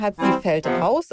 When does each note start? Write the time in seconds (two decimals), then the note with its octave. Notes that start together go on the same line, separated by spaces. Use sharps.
0.19 E3 G3 C4 E4
0.64 C3 F3 B3